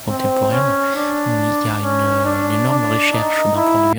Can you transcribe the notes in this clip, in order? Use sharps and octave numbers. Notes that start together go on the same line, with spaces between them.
C4
C#4
D4
C#4
D4
D4
D#4
E4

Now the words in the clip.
contemporaines, il y a une, énorme recherche d'un point de vue